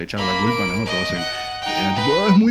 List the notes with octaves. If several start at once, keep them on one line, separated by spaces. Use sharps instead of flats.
A#3 B5
D7
D#5
F#5
D#4 G5
B4